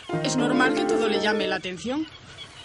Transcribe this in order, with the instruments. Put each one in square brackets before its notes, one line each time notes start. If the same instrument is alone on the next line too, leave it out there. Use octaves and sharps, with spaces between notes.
[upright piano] F4
[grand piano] D#3 [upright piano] D#4
[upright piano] C4
[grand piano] A3 [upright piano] D4
[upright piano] F4
[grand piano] A3 [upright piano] A4
[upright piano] G4
[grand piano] A3 [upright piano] A4
[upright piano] G4
[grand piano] D#4 [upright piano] A4
[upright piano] A4
[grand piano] D#4